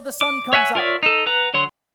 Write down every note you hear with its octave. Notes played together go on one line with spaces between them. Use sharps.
D6
C#5 E5 F#5 G#5
F4 A#4 C#5 D5 E5
D#4 A4
B4 F#5 A#5
D3 F#3 C#5 F#5 C6